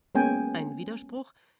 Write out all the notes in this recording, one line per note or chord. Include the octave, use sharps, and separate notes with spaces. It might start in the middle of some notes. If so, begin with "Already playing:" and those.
G#3 A#3 B3 C#4 G5 G#5